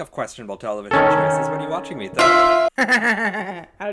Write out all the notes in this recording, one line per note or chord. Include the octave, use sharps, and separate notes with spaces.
D#3 C#4 A4
F4 E5